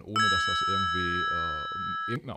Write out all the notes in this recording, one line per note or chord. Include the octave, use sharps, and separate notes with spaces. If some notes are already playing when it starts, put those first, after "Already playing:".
E6 G#6